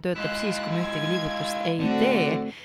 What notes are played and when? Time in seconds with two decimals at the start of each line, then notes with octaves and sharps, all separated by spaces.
0.16 G#3 E4 F4 F#6
0.73 G#6
1.79 D3 A3 C4 F#4 D5